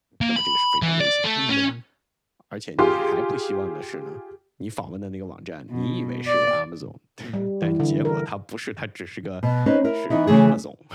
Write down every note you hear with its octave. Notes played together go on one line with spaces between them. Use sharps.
A#3
B5
E3
D5
A3
C#4
F4 G4 G#4 C6
B2
D5
G3
E3
D3
A#4
B2
C4 C#4 D#4 B4
E4 A#4
E3 B3 D#4 E4
C#3 E3 A3 G#4